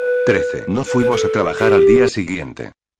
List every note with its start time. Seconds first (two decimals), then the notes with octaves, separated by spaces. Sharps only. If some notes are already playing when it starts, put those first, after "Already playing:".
Already playing: B4
0.86 B4
0.99 B4
1.11 A4
1.59 G4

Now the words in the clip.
13. No fuimos a trabajar al día siguiente.